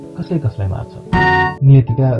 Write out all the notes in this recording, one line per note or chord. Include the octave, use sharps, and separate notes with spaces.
F2 D3 F#4 A#5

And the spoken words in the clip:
कसै कसलाई मार्छ? नियतिका